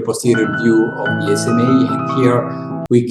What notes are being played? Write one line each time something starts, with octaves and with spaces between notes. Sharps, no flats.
C3 D#3
F#6
E6
F#6
A2 E3 F#6
E6
D#6
E6
C3 E3 E6
D#6
C#6
C3 E3